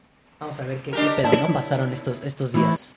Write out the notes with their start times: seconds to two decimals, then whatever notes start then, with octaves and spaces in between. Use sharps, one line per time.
0.93 D4 G4 A#4
1.23 D#2 E4 D5 A5
2.54 G#2 E3 A3 E4